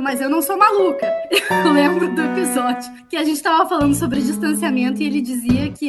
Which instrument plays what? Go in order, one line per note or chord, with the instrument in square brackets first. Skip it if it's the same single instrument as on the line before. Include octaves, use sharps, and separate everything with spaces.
[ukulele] C#5
C5
C#5
E5
[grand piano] F#3 A#5 A6 [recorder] D5
[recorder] B3
[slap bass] A#1
G#3 A3
A#1 G2 F#3 B3